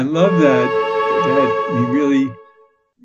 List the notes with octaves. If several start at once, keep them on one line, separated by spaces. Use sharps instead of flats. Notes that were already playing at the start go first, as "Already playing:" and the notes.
A4 C#5